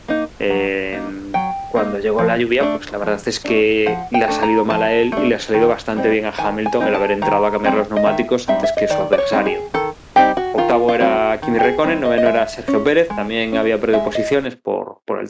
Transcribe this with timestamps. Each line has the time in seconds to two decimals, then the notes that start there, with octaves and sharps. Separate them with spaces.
0.08 A#3 D#4
0.50 F#3
0.93 A#3 D#4
1.34 F#3 G5
1.76 A#3 D#4
2.18 F3
2.60 A3 D4
3.02 F3
3.44 A3 D4
3.86 F3 F#5
4.14 G5
4.28 A3 D4
4.43 A#5
4.70 F3 A5
5.12 A3 D4
5.54 D#3
5.96 G3 C4 D#4
6.38 D#3 G#5
6.66 G#5
6.80 G3 C4 D#4
6.94 A5
7.22 D#3 A#5
7.64 G3 C4 D#4
7.96 D#5
8.06 D#3 E5
8.48 G3 C4 D#4 E5
8.64 E5
8.77 D#5
8.90 D#3 D5
9.13 D5
9.18 C#5
9.32 G3 C4 D#4
9.46 G#4
9.74 D#3 A4
10.16 G3 C4 D#4 G4
10.37 F#4
10.58 D#3 F4
10.88 F4
11.00 G3 C4 D#4 F#4
11.42 D#3
11.59 G4
11.63 G#4
11.84 G3 C4 D#4
12.05 D#5
12.18 D#5
12.26 G#3 E5
12.68 C#4
13.10 G#3
13.52 C#4
13.93 G#3 E5
14.15 D#5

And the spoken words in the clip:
eh, cuando llegó la lluvia, pues la verdad es que le ha salido mal a él y le ha salido bastante bien a Hamilton el haber entrado a cambiar los neumáticos antes que su adversario. Octavo era Kimi Reconen, noveno era Sergio Pérez, también había perdido posiciones por, por el